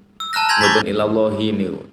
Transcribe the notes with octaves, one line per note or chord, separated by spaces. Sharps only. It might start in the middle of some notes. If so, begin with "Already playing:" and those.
E6
A5 A#5 F6 F#6 A#6
G#5 C6 G6 G#6 A#6 F7
B5 C#6 D6 G6 A6 B6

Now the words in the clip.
Mboten ilallahi niku.